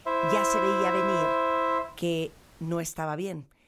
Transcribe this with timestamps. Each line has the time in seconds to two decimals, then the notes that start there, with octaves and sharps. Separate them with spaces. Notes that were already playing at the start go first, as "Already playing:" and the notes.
0.06 E4 C5 E5